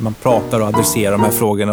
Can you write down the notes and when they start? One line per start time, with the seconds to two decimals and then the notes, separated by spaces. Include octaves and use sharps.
0.30 B2 A#3 D4
0.74 E2 D3 A#3 B5
1.18 A#2 G3 A#3 A#5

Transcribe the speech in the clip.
Man pratar och adresserar de här frågorna